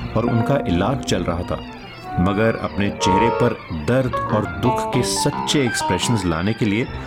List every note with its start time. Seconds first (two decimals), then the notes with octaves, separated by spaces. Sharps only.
0.25 B3 F5
2.02 F#4
2.61 D#2
2.99 A4 A#4 C#5 D#5 A#5
4.13 C#5
4.29 D#2
4.45 F5
4.65 A3
4.94 G3
5.16 A5
5.33 C2
5.49 G#2
5.67 G5
5.81 D#4
6.02 C2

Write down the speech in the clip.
और उनका इलाज चल रहा था। मगर अपने चेहरे पर दर्द और दुख के सच्चे एक्सप्रेशन लाने के लिए